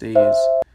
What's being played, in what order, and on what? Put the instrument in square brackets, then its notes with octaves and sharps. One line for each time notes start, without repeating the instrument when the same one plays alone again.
[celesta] C5 E5